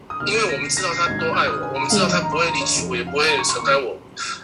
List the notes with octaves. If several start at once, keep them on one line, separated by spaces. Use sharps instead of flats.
D#6
D#2 D#3 G#3 C4 D#4 F6
G#6
A#6
C7
A#6
C7
G#1 G#2 F#3 C4 D#4 G#6
F6
F#6
D#6
G#5
A#5
A#1 G#2 D#3 F5
D#5
D#5
A#5
C6
A#5
C#5
F2 C#3 F3 C4 D#4
F5
F#5
A#5
C#6
C6
D#3 A#3 C#6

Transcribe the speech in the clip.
因为我们知道他多爱我，我们知道他不会离弃我，也不会扯开我，